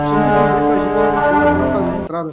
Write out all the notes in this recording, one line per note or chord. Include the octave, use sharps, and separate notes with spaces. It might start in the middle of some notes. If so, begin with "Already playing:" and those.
Already playing: D3
G#3
D3
D3
G#3
D3
D4
F2
C3
F2